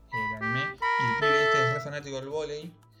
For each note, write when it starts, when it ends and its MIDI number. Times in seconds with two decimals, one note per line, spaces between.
0.13 0.33 83
0.41 0.69 67
0.82 1.19 70
0.82 1.17 83
1.22 1.73 69
1.22 1.85 76